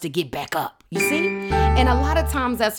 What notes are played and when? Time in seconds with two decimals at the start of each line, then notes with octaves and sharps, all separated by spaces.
0.95 G3 D7
1.50 D2 G4 A4